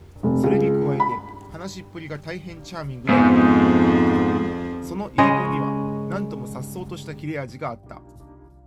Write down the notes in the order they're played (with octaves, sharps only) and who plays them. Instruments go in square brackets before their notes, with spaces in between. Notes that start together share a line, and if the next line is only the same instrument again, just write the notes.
[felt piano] F1
C#2
B5
[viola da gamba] F2 F3 [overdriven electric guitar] G#2 [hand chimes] B3 C5
[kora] C#3 G#3 C#5 D#5